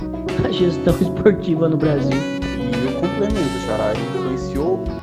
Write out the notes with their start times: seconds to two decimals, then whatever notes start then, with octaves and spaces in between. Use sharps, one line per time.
0.01 F#3 D#4
0.13 E4
0.26 F#3 F#4
0.39 F#4
0.52 C#3 D#4
0.61 C#4
0.70 D#4
0.79 C#3
1.04 F#3 E4
1.31 F#3
1.56 C#3 E4
1.82 C#3 D#4
1.90 C#4
1.97 B3
2.04 F#3 C#4
2.34 F#3
2.59 C#3 B3
2.77 B3
2.85 C#3
2.94 C#4
3.12 F#3 C#4
3.37 F#3
3.63 C#3 B4
3.89 C#3
3.98 A#4
4.14 F#3 F#4
4.41 F#3
4.66 A#2 E4